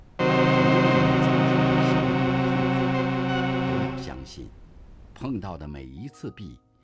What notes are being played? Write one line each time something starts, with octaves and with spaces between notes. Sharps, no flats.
C3 D#3 F#3 C5
C3 F#3
C5
F#5